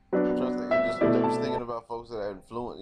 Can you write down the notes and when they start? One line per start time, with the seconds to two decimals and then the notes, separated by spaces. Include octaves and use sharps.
0.13 F#3 B3 D4
0.71 E5
1.01 B2 A3 E4 D5
1.24 A5